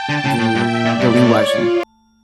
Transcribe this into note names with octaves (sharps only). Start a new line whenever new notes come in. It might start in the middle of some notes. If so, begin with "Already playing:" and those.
Already playing: G5 A5
D3
C#3 G5
A2
G2 E5
A#2 D5
G2
A2 C#5
F4